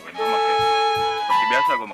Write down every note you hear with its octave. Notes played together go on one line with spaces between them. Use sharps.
A4 G#5
A5 B5